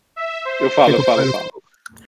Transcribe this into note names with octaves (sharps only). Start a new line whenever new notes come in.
E5
C5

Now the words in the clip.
Eu falo, eu falo, eu falo.